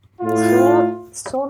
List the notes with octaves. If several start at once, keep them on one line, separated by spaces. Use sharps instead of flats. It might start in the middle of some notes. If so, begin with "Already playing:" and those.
A2 F4